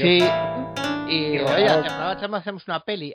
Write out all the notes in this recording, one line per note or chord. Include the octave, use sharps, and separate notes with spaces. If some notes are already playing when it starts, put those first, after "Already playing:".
A2 E3 G3 A#3 E4
C#4
D4
D#3 F#3 A#3 C#4
B3
C#4